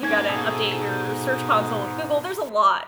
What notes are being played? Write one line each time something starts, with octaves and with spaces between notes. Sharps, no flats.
G#2 A#3 C#4 D#4 G#6
B2 G#4 A4